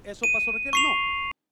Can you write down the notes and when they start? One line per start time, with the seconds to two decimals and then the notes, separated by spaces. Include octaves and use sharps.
0.24 D#7
0.73 C#6 C7 F7